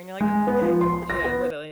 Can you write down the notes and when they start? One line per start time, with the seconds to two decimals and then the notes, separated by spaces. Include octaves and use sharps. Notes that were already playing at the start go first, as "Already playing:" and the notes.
0.20 G#3
0.47 B3
0.61 F3
0.81 C6
1.10 A#6
1.25 B3